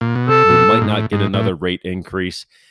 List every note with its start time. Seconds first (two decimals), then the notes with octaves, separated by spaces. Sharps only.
0.01 A#2
0.15 B2
0.28 C3 A4
0.49 B2
0.71 A#2
0.82 G#2
0.91 A2
1.13 G#2
1.34 A2